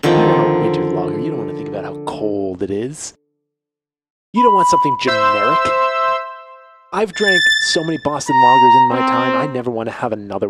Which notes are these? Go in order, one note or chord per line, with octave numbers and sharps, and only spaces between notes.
D3 D#3 F3 C4
B5
C5 E5 E6 G6
A6
A#5
C4